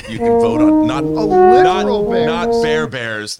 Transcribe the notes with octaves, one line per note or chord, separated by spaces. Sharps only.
A#3
D#4
D#3
F#4
G#3
A#3
A#3